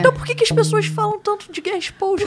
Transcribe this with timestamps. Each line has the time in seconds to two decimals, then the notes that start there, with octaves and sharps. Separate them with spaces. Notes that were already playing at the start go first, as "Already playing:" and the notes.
Already playing: D3
0.51 D#3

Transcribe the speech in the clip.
Então por que, que as pessoas falam tanto de guest post?